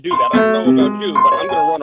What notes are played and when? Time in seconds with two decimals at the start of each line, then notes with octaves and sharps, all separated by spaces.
0.11 C6
0.33 A3
0.64 C3
0.79 G#3
1.15 C6
1.32 C#5
1.49 G#5